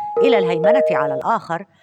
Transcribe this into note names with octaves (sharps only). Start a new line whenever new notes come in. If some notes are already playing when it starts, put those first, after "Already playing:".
Already playing: G#5
A#4
D#5